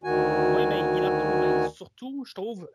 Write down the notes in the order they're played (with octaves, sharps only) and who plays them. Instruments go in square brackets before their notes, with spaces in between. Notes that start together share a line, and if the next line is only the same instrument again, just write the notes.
[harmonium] D2 D#3 F#4 G#5